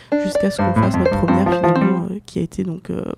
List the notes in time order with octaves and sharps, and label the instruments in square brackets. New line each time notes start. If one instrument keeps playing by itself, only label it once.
[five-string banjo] D4
D5
[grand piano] G2 [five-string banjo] C5
[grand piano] A2
[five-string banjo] C4
[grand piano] F2
[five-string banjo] C5
[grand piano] G2
[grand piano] G2 [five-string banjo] C4
[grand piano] F3
[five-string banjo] C5
[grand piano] F3
[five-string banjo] C4
[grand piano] G3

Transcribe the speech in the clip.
jusqu'à ce qu'on fasse notre première finalement, euh, qui a été donc